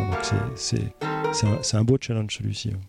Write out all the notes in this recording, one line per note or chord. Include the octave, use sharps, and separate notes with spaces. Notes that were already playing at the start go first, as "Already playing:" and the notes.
Already playing: F#4
A2 G3 A#3
D#3 G3 C4 A4
A#4
C5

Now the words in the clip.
Donc c'est c'est un, beau challenge celui-ci.